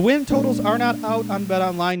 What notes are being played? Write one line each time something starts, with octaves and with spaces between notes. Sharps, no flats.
A#2 G#3 A#3 D4
A#2 G#3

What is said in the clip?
win totals are not out on Bet Online